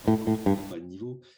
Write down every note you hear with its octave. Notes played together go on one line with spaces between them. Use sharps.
A2
A2
G2